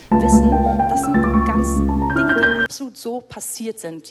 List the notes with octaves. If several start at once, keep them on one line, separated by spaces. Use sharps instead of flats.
C#2 A5
C#2
A#3 G5
F5
A#3
G5
C#3
E6
C#2 A6
D6
C#2 C#6
C#2
C#3
A5
C#3
A#5
G6
E4 F6
G6
A#3
G6